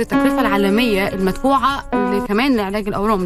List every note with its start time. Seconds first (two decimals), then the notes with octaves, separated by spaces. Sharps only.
0.13 C#4
1.93 B3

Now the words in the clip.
التكلفة العالمية المدفوعة ل- كمان لعلاج الأورام.